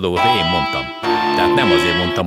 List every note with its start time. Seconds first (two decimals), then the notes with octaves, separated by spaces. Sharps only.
0.17 E4 G4 E5 B5
1.03 D2 A#3 D#4 F4 F#4 A5
1.59 C#4 E4 E5